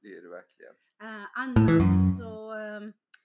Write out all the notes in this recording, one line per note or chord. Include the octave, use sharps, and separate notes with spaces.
A2
E3
F#2